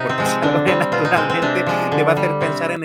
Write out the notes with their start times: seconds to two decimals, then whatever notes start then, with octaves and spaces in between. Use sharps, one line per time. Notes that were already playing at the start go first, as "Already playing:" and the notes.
Already playing: C3 D#4
0.09 C4
0.18 F3 G#3
0.26 C4
0.43 D3 D4
0.67 G3 C4
0.92 B2 F4
1.05 D#4
1.16 G#3 C4
1.30 C4
1.42 C3 D4
1.67 F3 G#3
1.92 D3
2.17 G3
2.41 C3 C4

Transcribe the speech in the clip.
Porque es algo que naturalmente te va a hacer pensar en